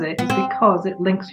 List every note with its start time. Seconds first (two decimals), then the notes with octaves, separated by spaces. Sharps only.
0.19 B3
0.30 C4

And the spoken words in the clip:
it is because it links